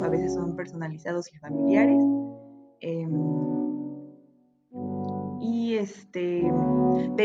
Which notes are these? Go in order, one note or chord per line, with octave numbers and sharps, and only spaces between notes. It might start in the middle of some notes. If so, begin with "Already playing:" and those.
Already playing: C#2 C#3 F#3 C#4 F#4
A#2 A#3 C#4 E4
C#3 F#3 B3 D4
G2 D3 F#3 B3
D2 C#3 F#3 B3 F#4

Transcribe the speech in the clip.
o a veces son personalizados y familiares. Em, y este, de